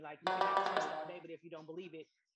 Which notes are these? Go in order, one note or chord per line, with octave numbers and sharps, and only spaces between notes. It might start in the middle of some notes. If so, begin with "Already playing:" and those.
F#3
G3
G3
F#3
D#3